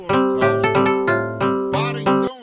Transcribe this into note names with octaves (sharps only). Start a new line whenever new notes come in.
G3 C4
A2 G4
A4
G3 C4
A4
A2 F4
G3 C4
D3
G3 C4